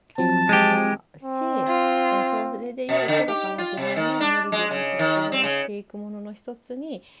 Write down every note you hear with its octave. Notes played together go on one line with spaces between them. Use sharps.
F3 F#3 C4 A5
G#3 G4
C4
F4
B2
D3
G4
F4
C3
D#3
D4
G#3
C#3
D#3
C4
C#3